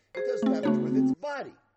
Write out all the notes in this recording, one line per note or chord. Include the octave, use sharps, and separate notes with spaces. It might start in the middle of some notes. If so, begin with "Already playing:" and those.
G#4 C5
A3 C4
C#3 A3 B3 D4 F#4 C#5
C4